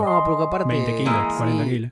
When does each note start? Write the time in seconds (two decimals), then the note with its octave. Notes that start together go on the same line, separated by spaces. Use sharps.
0.03 D#5 G#5 C6
1.05 E3 G#3 A#3